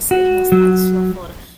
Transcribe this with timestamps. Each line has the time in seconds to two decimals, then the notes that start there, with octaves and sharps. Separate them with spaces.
0.11 F#4
0.52 F#3